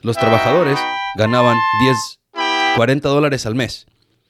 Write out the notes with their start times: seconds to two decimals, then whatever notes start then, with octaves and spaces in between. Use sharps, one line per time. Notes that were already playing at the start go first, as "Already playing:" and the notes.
0.16 B3 D#4 F#4 E5 G5
0.71 G5 B5
1.25 A5 C6
2.35 B3 E4 G4 G5 B5